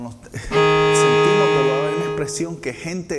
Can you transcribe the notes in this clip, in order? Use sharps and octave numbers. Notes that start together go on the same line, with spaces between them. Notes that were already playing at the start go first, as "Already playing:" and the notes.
D#3 G#4